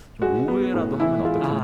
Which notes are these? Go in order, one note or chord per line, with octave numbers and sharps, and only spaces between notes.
G#3 F#4
B3
A2
E3 E4
G#3 F4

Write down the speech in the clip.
좀 오후에라도 하면 어떻겠느냐